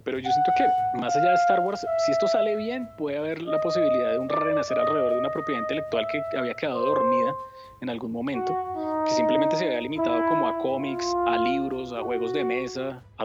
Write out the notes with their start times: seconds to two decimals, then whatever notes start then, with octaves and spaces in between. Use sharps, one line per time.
0.24 F#5
1.05 F5
1.85 E5
3.47 D#5
4.29 D5
4.69 D#5
5.10 D#5
5.90 E5
6.71 C5
8.33 F#4
8.74 D#4
9.95 E4
10.76 F4
11.98 F#4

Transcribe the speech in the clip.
Pero yo siento que más allá de Star Wars, si esto sale bien, puede haber la posibilidad de un renacer alrededor de una propiedad intelectual que había quedado dormida en algún momento que simplemente se había limitado como a cómics, a libros, a juegos de mesa, a